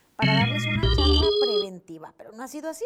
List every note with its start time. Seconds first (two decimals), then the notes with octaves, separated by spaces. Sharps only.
0.22 C#3 F#3 C4
0.41 A#2 G#3
0.83 B1 A#2 G4
0.98 D2 D4 G4
1.23 G#4